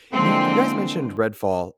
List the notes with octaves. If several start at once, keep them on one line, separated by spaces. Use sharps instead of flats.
D3 E3 F3 G#3 A#3 C4